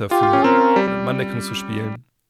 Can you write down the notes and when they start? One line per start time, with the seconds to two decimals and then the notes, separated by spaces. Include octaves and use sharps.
0.11 F4 G4
0.23 F4
0.33 C#4
0.44 C4 A#4
0.76 G3
0.87 G3